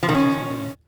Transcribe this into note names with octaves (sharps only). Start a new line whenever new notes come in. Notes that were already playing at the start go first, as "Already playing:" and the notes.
F3
D#3
C#4